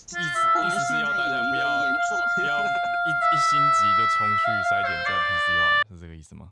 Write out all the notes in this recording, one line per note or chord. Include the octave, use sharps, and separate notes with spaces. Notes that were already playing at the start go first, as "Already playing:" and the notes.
F4
E5
F5
F5
F5
E5
F5
F5
C5
D5